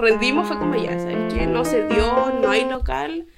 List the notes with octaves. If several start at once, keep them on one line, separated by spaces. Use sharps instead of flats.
G#3
G#3
F3
F3
A3
E3
D#4
A#3
C4
C4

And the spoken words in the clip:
rendimos fue como ya, ¿sabes qué? No se dio, no hay local.